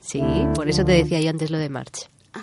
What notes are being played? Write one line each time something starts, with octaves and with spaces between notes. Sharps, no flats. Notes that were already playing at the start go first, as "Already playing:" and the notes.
D2 D3 A3 E4
D2 D3 F3